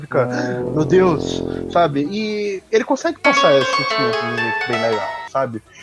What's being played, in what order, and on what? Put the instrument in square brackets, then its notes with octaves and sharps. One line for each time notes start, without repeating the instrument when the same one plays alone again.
[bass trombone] B2
F1
[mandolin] C#4
C#5
C5
C#6
A3
G#4
A5
F#5
E5
A#5